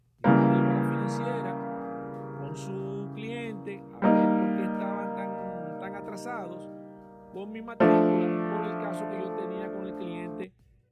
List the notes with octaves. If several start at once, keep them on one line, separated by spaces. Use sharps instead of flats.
C#3 E3 G3 A#3
G3 A#3 D#4
F3 A3 D4